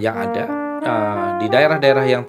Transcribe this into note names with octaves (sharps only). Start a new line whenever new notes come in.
A#3
D4
D#4
F4
G4
G#4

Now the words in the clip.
yang ada Eh, di daerah-daerah yang